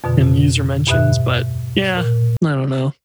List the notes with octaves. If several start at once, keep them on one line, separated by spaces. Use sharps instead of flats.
F2 B2 D3
E2 G2 B2 E5 F#6
A#2